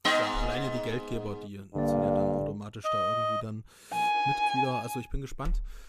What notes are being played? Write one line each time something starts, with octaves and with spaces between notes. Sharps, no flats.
G#2 B3 D#5
A1 G2 D3 A#3 D5
D#5
G#5